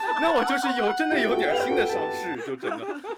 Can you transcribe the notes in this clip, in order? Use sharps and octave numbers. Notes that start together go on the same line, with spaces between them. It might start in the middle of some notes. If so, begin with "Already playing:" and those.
Already playing: A5
F#5
E4 G4 G5
F#4 A4
G4 B4
F#4 A4
G4 B4 A5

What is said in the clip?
那我就是有真的有点新的伤势，就真的。